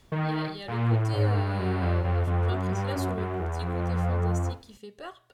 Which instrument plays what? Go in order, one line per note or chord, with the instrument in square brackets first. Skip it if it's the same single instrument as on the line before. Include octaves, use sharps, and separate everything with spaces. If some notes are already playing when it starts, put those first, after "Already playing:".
[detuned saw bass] D#3
A#2
A2
G#2
G2
F#2
F2
F2
F2
F#2
G2
F#2
F#2
E2
F2